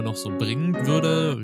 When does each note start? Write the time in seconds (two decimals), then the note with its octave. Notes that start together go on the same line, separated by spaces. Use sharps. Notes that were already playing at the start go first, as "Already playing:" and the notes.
Already playing: F#3 C#4 C#5
0.28 F#3 C#4
0.74 B2 G#3 B3 D#5
0.89 C#5
1.05 B4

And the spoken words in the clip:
noch so bringen würde.